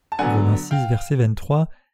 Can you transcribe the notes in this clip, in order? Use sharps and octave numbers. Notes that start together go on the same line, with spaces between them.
A5
D3 F#3 B3 F#5 G#5
F5 G5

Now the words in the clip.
Romains 6 verset 23